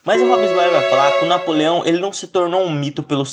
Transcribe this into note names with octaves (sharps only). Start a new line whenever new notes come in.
F#4 C#5 E5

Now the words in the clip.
Mas o Robespierre vai falar que o Napoleão ele não se tornou um mito pelos